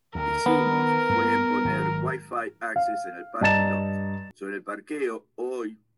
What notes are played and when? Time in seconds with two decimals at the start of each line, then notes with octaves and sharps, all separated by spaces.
0.15 D2 A#4
0.46 D#3 B3
1.09 G2 A#3
1.65 G#1 F#3
2.76 F5
3.41 G2 D#5 A5 A#5 A6 E7